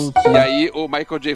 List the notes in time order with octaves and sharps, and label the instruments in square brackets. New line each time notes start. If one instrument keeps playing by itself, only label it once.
[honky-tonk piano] F#5
A#4
E5